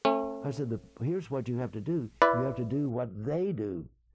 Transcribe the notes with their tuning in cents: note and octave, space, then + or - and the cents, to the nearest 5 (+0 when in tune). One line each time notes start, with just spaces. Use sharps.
A3 +15 C#4 -40
E4 +20 B4 +0 D5 -10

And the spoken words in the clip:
I said, the, here's what you have to do. You have to do what they do